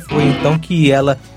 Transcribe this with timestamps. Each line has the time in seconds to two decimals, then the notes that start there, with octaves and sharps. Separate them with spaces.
0.11 G2 C#3
0.19 F2 E3
0.30 E3
0.39 C#3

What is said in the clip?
Foi então que ela